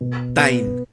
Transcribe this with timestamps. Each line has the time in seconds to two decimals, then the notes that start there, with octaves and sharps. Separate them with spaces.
0.01 B2
0.39 B3